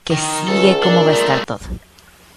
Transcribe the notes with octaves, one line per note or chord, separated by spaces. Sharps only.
D#3
C#2 A4
A#2 D4
G#3 A3